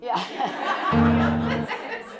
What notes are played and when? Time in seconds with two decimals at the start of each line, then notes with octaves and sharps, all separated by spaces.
0.91 F2 A2 D3 D#3 A#3 D4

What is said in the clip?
Yeah.